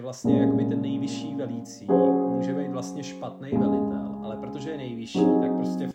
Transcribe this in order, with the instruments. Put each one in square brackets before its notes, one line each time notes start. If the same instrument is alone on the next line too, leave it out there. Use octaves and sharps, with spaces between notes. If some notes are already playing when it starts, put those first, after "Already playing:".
[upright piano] C2 A#2 G#3 C#4
F#3 C#4 G#4 C5
C#2 C#3 G#3
F#3 C4 D#4 G#4